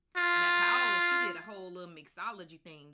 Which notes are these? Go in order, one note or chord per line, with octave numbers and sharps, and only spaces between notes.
F4